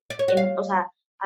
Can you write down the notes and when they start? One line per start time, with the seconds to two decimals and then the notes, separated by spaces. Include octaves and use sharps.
0.10 D5
0.19 C#5
0.28 F#4
0.37 F5